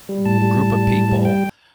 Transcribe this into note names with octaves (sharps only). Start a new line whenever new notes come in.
G3
A2 A5
G3
A2
G3
A2
G3
G5